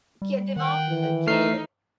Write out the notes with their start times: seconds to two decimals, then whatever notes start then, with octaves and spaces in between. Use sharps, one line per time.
0.22 G3
0.56 D#3 F#5 G5
0.89 E3
1.27 A3 D#4 F6 C7